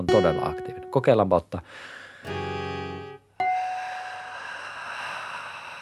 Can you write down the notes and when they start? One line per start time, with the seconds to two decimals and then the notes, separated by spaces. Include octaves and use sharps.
0.09 F#4
2.25 F#2 C#3 E3 G4 G#4
3.40 F#5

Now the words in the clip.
on todella aktiivinen. Kokeillaanpa ottaa